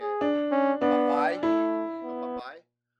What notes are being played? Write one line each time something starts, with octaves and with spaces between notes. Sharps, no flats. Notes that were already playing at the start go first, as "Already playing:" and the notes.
Already playing: G#4
D4
C#4
B3 D4
A3 E4
B3